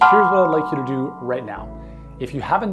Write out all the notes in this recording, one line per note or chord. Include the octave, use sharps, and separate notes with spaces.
F#5 A5 B5 C6 D6 F6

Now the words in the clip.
here's what I'd like you to do right now. If you haven't